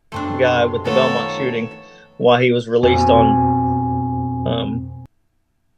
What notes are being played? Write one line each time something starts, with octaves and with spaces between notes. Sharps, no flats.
F#2 B2 A3 C4 D4 C6
C3
D#3 F3 A3 B3 A4 C#5
F2 B2 C4 G#5